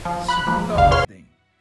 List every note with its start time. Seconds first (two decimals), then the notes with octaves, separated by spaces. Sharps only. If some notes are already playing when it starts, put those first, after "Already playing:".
0.05 F3
0.28 B5 F#6
0.47 F3 G#3 A#3
0.75 G#1 E2 B2 D3 F5
0.91 G#4 B4 C#5 C6 F6